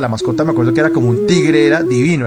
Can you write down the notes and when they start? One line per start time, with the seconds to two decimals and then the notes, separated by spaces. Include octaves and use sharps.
0.20 F#4
0.28 E4
0.36 D#4
0.44 E4
1.03 F#4
1.17 G#4
1.31 F#4
1.44 E4
1.78 E4
1.86 F#4